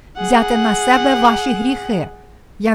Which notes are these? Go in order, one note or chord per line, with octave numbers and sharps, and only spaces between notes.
G#4 F#5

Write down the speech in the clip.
взяти на себе ваші гріхи. Я